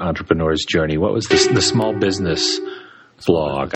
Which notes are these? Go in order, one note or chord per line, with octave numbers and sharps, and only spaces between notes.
D#4 F#4 G4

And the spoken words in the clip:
Entrepreneurs Journey. What was the the small business blog?